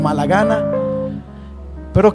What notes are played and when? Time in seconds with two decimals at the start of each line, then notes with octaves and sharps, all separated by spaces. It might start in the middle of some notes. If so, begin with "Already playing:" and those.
Already playing: G#2 D#3 G#3 C#4 D5
0.42 D5
0.73 C5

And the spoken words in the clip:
mala gana. Pero